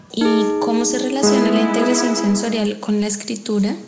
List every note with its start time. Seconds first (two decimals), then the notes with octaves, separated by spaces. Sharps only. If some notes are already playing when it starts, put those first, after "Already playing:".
0.21 D#4 G#4
1.23 G#3 B3 E4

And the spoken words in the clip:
¿Y cómo se relaciona la integración sensorial con la escritura?